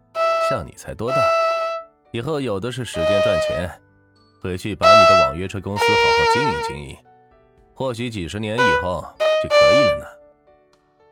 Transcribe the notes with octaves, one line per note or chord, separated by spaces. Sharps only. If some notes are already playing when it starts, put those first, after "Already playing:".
E5
E5
D#5
E5
A#4
B4
D#5
D5